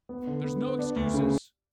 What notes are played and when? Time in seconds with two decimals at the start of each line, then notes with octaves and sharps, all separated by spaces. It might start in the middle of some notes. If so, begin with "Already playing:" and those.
0.09 B3
0.27 D3
0.44 B3
0.62 B3
0.79 D4
0.96 D2
1.14 C#3